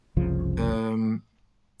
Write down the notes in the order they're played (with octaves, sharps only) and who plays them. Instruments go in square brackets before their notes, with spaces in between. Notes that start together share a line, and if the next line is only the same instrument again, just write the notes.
[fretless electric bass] F#1 C2 C#3 F3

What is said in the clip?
um,